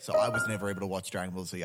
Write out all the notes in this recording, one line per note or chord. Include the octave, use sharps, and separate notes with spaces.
D#5
F6